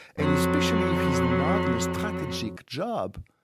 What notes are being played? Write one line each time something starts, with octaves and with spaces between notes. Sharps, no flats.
F2 F#3